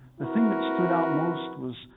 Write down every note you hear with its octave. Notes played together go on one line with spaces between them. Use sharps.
C4 E4 F#4 A#4 B4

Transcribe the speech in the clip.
the thing that stood out most was